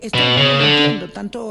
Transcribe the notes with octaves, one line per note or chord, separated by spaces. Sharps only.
B2
C#3
D3